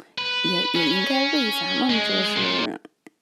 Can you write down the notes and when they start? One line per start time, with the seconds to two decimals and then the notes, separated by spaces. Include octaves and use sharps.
0.18 B4
0.75 C#4
1.90 G#3
2.37 A#2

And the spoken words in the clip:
也也应该为咱们就是